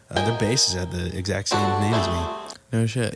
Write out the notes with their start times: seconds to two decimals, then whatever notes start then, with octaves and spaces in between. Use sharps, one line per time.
0.16 A#4 D#5 G5 G#5
1.51 G3 C4 D4 F#4 A4
1.92 G3 A3 C4 G#4